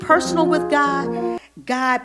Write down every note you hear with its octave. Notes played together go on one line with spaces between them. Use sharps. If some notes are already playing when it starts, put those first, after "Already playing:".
C4
F3
F4
G#4
G#4
F3
A#3
F4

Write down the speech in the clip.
personal with God, God